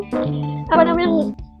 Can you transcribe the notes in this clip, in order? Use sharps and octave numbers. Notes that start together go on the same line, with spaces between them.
B3 D#4 C5 D#5
D3
G3 B3
G#3 C4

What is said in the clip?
tuh apa namanya